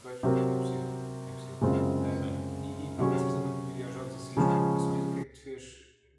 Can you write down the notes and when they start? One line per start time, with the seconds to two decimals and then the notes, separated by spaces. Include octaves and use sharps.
0.23 C3 F#3 C4 F#4 A#4
1.61 F#2 C#3 G#3 C4 F4
2.99 C3 F#3 C#4 G#4
4.37 C#3 F3 G#3 C#4